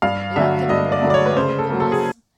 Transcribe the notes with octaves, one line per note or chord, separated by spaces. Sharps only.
G2 F5
D3 F#3 A3 E5
G2 D#5
D5
D3 F#3 A3
D5
C#5
B4
C#3 C5
A4
F#3 A#3
A4
G#4